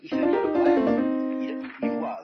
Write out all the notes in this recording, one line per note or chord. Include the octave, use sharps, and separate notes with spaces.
C4 D#4
D4 F4
G4 A#4
D#4 G4
D4 F4
D4 F4
A3 C4
A#3 D4
C4 D#4
A#3 D4